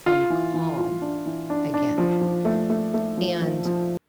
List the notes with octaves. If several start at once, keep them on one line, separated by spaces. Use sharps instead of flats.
F4
E3
E3
F4
D4
E3
D4
D4
F3
F3
A3
A3
A3
F3
F3
F3